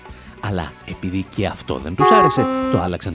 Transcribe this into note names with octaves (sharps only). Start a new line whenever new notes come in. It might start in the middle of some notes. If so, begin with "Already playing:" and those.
F#4 G#4
C4